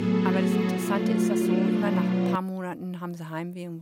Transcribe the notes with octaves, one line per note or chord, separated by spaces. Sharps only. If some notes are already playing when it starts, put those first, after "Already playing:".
Already playing: A2 F#3 B3 G#4 A4
F#4
B2 F#3 A3 F4
D4
B2 F#3 B3 F4